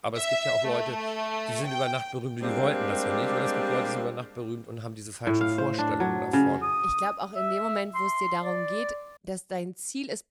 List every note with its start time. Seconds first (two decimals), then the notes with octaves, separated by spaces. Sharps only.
0.16 E5
0.69 A3
1.67 G5
2.42 G3 G#3 A#3 C4 D4 G4
5.27 A2
5.41 F5
5.58 C5
5.79 D4
6.00 F#3
6.33 C#3
6.62 D#6
7.36 E5
7.95 C6
8.44 D5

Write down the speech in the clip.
Aber es gibt ja auch Leute, die sind über Nacht berühmt und die wollten das ja nicht. Oder es gibt Leute, die sind über Nacht berühmt und haben diese falschen Vorstellungen davon. Ich glaube auch in dem Moment, wo es dir darum geht, dass dein Ziel ist,